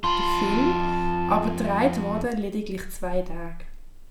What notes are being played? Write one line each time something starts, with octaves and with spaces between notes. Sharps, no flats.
F2 F4 A5 B5 C6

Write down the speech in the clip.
der Film, aber gedreht wurde lediglich zwei Tage.